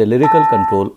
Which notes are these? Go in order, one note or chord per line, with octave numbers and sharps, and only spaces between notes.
A5 E6 A#6